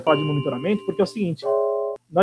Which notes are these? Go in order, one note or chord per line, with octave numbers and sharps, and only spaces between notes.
D4 G4 C6 D7 F7 F#7
G#4 C#5 D5 E5 G5 C6